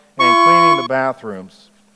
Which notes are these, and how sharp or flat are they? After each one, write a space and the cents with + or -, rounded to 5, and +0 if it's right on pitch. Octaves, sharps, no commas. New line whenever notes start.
F4 -45 C#6 +0